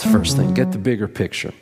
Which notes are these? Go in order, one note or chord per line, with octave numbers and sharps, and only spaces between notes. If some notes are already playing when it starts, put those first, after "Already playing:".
A3
E2
C#3
F#3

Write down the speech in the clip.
the first thing. Get the bigger picture.